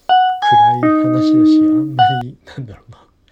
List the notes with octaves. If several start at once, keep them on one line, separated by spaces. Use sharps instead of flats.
F#5
G#5
D#4
F#5